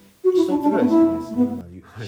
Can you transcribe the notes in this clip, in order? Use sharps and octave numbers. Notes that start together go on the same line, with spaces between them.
F#4
E4
D4
D4
A3
B3
E4
A3
B3